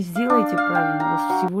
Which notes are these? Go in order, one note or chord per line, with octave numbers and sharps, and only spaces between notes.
F5
D4
F5
G5
A#5
F#3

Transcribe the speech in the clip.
сделаете правильно, у вас всего